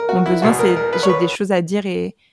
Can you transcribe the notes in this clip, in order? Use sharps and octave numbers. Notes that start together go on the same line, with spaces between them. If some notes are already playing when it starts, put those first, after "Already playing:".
Already playing: A#4
F#4
E4
E2 B2 G#3 F#4
A#4
A#4
B4
C#5
B4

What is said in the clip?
Mon besoin, c'est j'ai des choses à dire et,